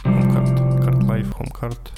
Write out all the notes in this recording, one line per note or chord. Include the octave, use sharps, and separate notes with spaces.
C3 F3 G3